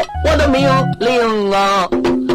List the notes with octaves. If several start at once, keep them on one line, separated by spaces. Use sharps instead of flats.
G#5
D#2 F#5
F5
C#3 F3 F5
F#5
F5